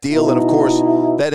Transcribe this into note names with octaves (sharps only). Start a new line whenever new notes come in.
B2 D#4 E4